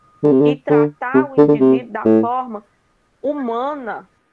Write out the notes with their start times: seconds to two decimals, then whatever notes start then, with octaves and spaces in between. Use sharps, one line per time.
0.23 D3
0.32 C3
0.40 D3
0.70 D3
1.14 C3
1.38 D3
1.48 D3
1.60 C3
2.05 A2